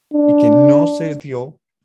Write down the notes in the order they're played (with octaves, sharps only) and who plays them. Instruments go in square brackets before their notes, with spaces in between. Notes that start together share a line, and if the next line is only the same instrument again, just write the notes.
[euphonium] D4